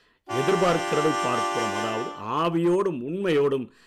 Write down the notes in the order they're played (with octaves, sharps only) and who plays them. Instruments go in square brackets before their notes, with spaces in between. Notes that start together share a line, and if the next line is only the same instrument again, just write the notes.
[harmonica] D4 F4 G4